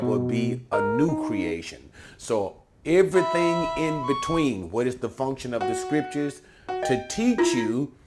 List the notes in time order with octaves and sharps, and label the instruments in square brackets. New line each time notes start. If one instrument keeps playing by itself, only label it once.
[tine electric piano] B2
A#4
D#4
[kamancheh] E5 [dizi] B5
[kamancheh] C#6
[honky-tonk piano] F#4
F#4
[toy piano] D#5 [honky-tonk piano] G5
[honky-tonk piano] E4 A#5 A#6 [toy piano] F4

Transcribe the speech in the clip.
will be a new creation. So everything in between, what is the function of the scriptures? To teach you